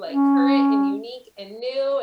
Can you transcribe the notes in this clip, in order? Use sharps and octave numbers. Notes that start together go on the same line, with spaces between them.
C#4